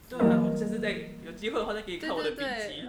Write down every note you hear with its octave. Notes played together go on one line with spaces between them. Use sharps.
E3 F#3 G3 A#3 A#4 D#5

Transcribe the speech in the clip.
对啊，我下次再有机会的话再给你看我的笔记。